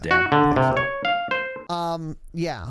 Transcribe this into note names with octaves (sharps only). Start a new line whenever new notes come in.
F#4
D3
C3
C#5
F5
C5